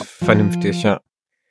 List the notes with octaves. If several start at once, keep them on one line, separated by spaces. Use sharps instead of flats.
F3